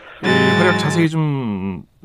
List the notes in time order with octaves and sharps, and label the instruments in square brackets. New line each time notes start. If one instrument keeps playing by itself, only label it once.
[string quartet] G#2 E3 F#3 G#3 A6